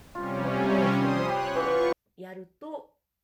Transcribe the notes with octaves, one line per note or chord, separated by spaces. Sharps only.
C3 G3 C#4 F4
C5 C6 D#6
G4 C#5 B5 F#6
E3 B3 F4 C#6